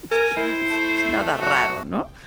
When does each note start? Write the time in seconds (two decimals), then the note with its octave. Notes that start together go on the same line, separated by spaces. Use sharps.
0.11 A#4 G#5
0.36 E4 C5
0.70 A3
1.41 F#3 F#4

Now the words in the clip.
pues nada raro, ¿no?